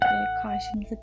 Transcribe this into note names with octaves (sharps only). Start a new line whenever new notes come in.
F#5